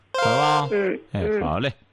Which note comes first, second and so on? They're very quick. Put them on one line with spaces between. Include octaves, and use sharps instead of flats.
C5 F5 A#4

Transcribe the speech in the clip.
晓得吧？嗯哎，嗯好嘞，